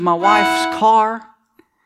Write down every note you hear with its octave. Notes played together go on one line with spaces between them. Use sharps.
E4 F#5